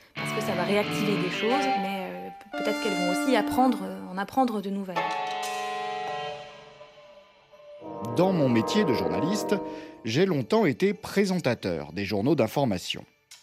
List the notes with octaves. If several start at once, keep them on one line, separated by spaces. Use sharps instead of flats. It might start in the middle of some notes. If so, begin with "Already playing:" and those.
D2 A2 F#4
G#2
E2 D3 F4 G#4
G3
A#4 F5 G5
D4 F5
G#3 G#4 A4 C#5 F#5 A5
G1 A#2 D#4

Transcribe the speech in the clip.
parce que ça va réactiver des choses, mais euh, peut-être qu'elles vont aussi euh, en apprendre de nouvelles. Dans mon métier de journaliste, j'ai longtemps été présentateur des journaux d'information.